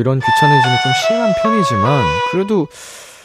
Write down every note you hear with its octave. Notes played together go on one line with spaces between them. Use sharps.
A5
F#5
E5
C#5
B4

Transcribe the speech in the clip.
이런 귀찮으심이 좀 심한 편이지만, 그래도